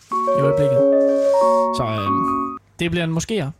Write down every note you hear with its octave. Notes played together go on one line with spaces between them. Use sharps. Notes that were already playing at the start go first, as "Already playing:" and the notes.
A#3 F#4 C#6
C#5
A#4
C#5
C#4 G#4 C#5
D#5
C#5
C#5
A#5
A#3 F#4 C#6
D#6
A#3 C#4 F#4 C#6
D#6